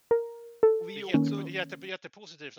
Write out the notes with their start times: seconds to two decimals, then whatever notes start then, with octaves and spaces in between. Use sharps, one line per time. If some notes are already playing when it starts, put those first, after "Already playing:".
0.11 A#4
0.63 A4
1.14 D#3 A#3 C#4